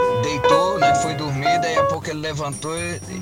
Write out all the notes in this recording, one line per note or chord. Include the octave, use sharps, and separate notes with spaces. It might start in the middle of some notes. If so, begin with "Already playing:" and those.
Already playing: B4
B4
C#5
F5
F5
C#5